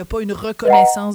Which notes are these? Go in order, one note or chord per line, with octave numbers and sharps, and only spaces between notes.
B4 D#5 F#5 A#5